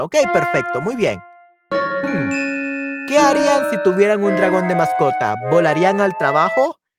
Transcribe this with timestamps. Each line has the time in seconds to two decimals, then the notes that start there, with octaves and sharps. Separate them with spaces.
0.22 F4 F5
1.72 C#5 F6 A6 A#6
2.04 C#4 F#6 D7
2.31 A6 D#7 E7
3.17 D#4 D5 F#6 G6
3.58 E6
4.22 D#4 C5 E5 G#6
4.61 F#5
5.41 G#4 C5 D#5
5.68 A5
6.18 E5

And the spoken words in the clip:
Ok, perfecto, muy bien. Hmm, ¿Qué harían si tuvieran un dragón de mascota? ¿Volarían al trabajo?